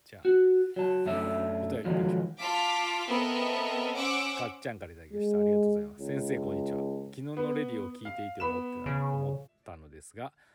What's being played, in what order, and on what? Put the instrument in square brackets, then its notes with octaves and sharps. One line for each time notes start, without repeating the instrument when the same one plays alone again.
[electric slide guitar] F#4
F#3 A5
F#2 A3 D4 E5
D3 D#3 F3 F#3 G#3
[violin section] F4 F5 A5 D6 B6
B3 C4 A4 A#4 D#5 E5
C#4 C5 F#5 C#6 D6 E6
[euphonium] G#3
C#2
[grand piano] B3
F5
B3 B5 E7
[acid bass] C#3